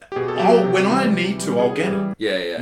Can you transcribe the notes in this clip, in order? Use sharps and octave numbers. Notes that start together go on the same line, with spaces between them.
G4
B2 G#4
A4
F#3 G4
G4
C3
E3 G3
C3
E3 G3
C#3 G#4
E3 G3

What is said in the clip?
I'll when I need to, I'll get it. Yeah, yeah.